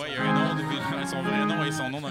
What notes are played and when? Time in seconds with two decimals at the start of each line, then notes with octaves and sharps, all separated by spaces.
0.09 F5
0.18 D#3 G#3 C4 G5
0.27 G#5
0.40 G5
0.44 D#3 G#5
0.62 A#5
0.70 G3 C#4
0.80 A#5
0.97 F3 G#5
1.24 G#3 D#4 G#5
1.50 D#3 G5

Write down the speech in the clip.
Ouais, il y a un nom de vilain, son vrai nom et son nom dans